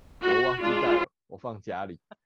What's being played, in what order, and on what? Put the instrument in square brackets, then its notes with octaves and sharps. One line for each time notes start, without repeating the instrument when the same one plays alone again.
[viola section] F#4
G#3 D4 F4